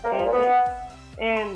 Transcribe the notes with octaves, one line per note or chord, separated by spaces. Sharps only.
A#3
C3
F3
A#2
B3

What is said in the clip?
que ese. Eh,